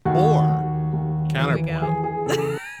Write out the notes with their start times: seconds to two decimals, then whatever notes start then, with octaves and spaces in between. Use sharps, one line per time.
0.05 D#2 F#4
0.49 D#2
0.93 D#2
1.38 E3
1.81 E3 G#4
2.04 G#4
2.26 C#3 A4
2.38 A4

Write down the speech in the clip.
Or Here we go. counterpoint.